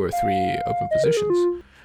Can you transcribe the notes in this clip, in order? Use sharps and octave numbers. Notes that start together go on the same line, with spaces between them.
F5
D#5
A#4
G#4
F4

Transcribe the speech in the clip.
or three open positions